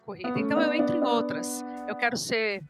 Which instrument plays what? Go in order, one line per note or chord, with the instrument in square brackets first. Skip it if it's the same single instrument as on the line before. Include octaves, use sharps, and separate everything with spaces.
[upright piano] B3
A3 C#4
B3 D4
B3 D4
B3 D4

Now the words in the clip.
corrida. Então eu entro em outras. Eu quero ser